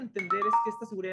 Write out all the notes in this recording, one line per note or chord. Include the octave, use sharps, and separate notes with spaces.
C#7
E6
D6
A#5